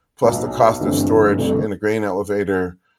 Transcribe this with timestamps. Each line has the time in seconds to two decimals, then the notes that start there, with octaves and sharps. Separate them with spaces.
0.22 B1 B2 B3
0.80 G1 G2 E3 A3 C4
1.38 C2 B2 A3 D4 A4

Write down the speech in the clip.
plus the cost of storage in a grain elevator